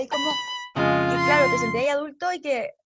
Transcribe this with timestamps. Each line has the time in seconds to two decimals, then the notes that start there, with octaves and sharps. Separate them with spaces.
0.12 B5
0.76 F2 C#3 G#3 F4
1.17 C6